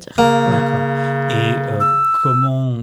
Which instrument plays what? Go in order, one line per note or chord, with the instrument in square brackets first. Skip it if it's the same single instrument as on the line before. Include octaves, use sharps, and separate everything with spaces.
[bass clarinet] C#3 [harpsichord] A#3
[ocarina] E6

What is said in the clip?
dire. D'accord. Et euh, comment